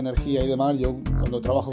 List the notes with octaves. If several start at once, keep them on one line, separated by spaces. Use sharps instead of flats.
D3
E3
D#4
F1
A3
F#2